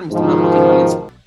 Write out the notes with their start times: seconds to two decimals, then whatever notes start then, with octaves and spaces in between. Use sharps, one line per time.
0.11 G#2 B2 D#3 F3